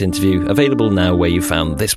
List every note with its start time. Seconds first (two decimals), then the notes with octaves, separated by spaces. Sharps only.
0.06 D4
1.63 C4